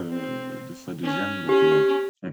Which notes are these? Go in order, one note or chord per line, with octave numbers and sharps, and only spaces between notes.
C4
C#4
C#4 G4
G4